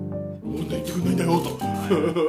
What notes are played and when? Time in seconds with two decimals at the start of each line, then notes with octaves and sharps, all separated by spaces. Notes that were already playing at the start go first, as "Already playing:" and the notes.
Already playing: G2 D3 F3
0.12 D5
0.42 D#2 D#3 A3
0.72 C5
1.01 C2 C3 G3 A#3
1.32 A#4
1.46 A4
1.61 G2 D#3 G3 A#3 G5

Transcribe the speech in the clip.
うん「なんで言ってくんないんだよ」と